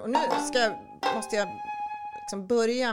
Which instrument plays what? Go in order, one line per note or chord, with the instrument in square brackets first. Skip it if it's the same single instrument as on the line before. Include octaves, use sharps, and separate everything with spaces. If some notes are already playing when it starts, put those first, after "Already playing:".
[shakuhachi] B3 [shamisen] A#5
[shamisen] G3 C#4 D4 [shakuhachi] G#5
[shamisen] G4 C5 [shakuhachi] G#5